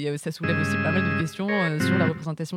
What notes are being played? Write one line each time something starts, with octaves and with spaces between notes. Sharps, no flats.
G2 C#3 G#3 G#4 D#5 E6
G#4 A#4 C#5
G#2 C3 F3 G3 C4 F#4